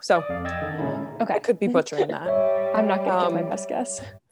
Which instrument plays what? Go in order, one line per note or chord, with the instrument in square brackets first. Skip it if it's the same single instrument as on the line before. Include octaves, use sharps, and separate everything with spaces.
[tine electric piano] D5 D#6
F2 F5
D#5 G5 D#6 E6 G#6 A6
D3 D#3
A#2 C#3 G#3 C#4 D#4 E4
[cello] G3 [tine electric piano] C#5 E5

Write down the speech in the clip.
So Okay. I could be butchering that. I'm not going to give my Um, best guess.